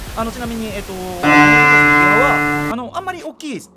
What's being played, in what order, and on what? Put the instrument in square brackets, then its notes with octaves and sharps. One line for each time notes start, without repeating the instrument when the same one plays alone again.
[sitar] D3